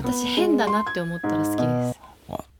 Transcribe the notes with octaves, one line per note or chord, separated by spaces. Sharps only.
B3
G#3
C6
G#6
G#2
B2